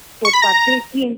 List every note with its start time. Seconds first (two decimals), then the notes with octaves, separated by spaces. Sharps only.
0.25 C#6
0.33 B5
0.42 A#5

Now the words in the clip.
por parte de quien